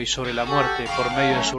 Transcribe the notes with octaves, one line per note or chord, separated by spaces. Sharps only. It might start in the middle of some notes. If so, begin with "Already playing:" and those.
D#3
F#4 G4 A4 G#5
F2 C#3 F5 G5 C6
G4 C#5 F#5 A5
F#3 A3 C#4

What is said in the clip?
y sobre la muerte por medio de su